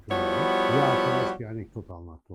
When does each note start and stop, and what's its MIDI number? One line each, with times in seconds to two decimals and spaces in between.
0.11 1.32 53
0.11 1.32 55
0.11 1.32 59
0.11 1.32 64
0.11 1.32 66
0.11 1.32 73